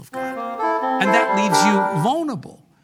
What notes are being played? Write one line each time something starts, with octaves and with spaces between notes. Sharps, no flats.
C4 F4 C5
A#3
E4 A4
C4
E4 A4 C5
G3
D4 G4 A#4
G3